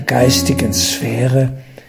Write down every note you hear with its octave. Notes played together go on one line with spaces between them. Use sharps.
F2 C#4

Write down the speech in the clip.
geistigen Sphäre